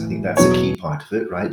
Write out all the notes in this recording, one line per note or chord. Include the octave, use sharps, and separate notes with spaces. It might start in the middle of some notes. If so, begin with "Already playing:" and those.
Already playing: A2 E3
E2 B2 F#3 C#5